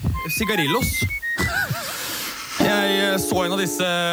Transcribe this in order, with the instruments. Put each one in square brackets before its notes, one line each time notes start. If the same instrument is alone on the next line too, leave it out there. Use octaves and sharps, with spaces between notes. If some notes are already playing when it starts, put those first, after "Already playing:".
[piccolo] C6
D#7
C6
G#5
B5
C#7
C7
C#7
A#6
B6
F#6
[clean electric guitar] D4 F4 F#4 G#4 A4